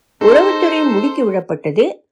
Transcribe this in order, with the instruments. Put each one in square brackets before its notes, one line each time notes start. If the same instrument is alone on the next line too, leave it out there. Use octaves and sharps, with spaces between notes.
[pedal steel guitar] D#4 [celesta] G#4 [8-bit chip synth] A4 [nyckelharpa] C5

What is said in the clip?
உளவுத்துறை முடுக்கி விடப்பட்டது.